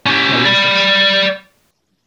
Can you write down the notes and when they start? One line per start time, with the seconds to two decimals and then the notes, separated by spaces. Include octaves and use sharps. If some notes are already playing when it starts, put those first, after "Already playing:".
0.06 C#4 G4
0.45 D5 B5